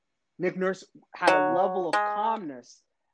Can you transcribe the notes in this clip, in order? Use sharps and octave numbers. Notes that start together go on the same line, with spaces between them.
F#3
G#3